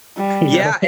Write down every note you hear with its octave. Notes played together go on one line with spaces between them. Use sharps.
G3